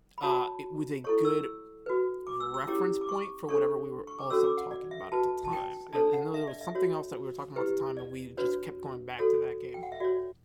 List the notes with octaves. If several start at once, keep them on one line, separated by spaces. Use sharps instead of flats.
B5
F#4 C#5 A5
E4 A4 C#5 C#6
E6
F#4 B4
D6
E6
E6
C#4 E4 G4 C#5 D6
D6
C#6
D4 A4 C#5 C#6
C#6
D6
C#4 F#4 A4 C#5 E6
D6
F#5
D5
E5
F#4 B4 A5
A5
G5
D4 A4 C#5 A5
F#5
E5
D5
E5
F#4 C#5
E4 G4 B4
D5
D4 F#4 B4 C#5
F#4 A4 C#5
G5
F#5
E5
F#4 C#5 D5